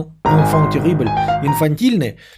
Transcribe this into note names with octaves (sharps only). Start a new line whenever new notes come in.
G#1 G#2 D#3 A#5
G#5
C6
G#5
G5
F5
A#5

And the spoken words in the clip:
enfant terrible, инфантильны,